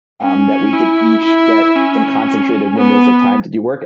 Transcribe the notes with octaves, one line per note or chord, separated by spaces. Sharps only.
C#4
E4
E4
C#4
B3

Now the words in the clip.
um, that we could each get some concentrated windows of time to do work.